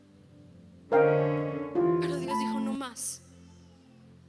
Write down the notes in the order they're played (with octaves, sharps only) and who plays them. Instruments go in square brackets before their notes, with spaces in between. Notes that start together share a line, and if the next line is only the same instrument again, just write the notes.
[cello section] D3 C#4 [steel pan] A#4 F5 G5 [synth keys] C5 D#5
[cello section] E3 [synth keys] E4 G4 [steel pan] F4
[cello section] A3 [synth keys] A5 B5